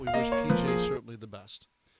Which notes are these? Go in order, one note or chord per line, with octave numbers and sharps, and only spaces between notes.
F5
A#3 D#5
C#5
F3 B4
G#4